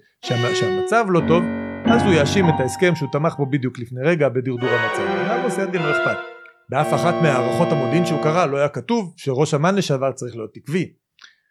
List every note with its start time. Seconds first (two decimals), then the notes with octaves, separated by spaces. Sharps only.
0.25 F#4
1.18 F#1
1.84 G1 C2 F2 F4 G#5 F#7
2.42 G5 A#5
4.61 A4 B4 C#5 D#5 F#5 A#5
4.91 F3 G3 F#4 B4 G5
5.74 F4 A#4 B4 E5 F5
6.77 A#2 C#5 E5 G5